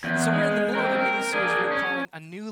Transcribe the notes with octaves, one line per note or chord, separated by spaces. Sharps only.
E2
G#3
C4 A#4
A#4
D4 G#4
C#4